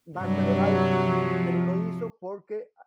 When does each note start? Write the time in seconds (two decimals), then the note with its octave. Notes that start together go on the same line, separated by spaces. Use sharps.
0.18 G2 C3 F#3
1.02 F3